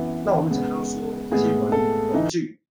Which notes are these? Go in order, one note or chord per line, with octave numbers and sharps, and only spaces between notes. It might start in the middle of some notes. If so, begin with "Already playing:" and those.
Already playing: F#2 E3 B3
C#3 G#3 B3
A2 G#3 B3 G#4
A4
E3 D#4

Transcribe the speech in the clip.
那我们讲到说这些管理的工具